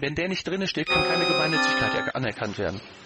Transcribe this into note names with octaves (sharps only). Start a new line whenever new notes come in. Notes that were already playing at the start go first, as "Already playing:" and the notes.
C3 F3 F#3 C5 D#6
G2 G3 C4 D4 F6 A6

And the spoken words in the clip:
Wenn der nicht drinne steht, kann keine Gemeinnützigkeit anerkannt werden.